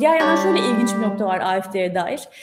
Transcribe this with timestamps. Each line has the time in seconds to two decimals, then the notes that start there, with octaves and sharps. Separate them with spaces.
0.20 G3 D4 G4 C#5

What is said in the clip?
Diğer yandan şöyle ilginç bir nokta var AFD'ye dair.